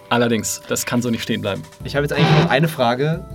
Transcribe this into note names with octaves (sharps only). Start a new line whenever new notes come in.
E3 F3 G4